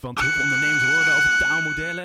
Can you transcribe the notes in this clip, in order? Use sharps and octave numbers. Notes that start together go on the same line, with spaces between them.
F#6 C#7